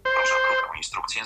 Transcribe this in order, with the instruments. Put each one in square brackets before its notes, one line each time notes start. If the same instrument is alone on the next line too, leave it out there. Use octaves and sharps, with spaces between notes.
[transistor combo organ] C5